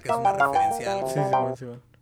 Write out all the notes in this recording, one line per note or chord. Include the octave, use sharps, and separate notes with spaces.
A#3 E5
G3 G5
C#3 F5
E3 G5
A#3
G3
C3
G3
C3 G5